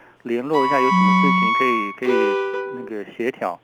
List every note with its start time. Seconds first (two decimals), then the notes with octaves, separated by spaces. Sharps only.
0.54 B5 C#6
2.03 G4 B4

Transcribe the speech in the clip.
联络一下，有什么事情可以可以那个协调。